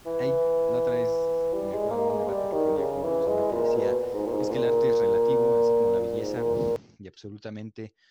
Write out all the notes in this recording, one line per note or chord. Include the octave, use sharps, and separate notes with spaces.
E3
G3
G#3
A#3
G#3
G3
D#3
C#3
E3
G#3
A#2
B2
G#2
A#2
G#2
A#2
A#2
G#2
A#2
A#2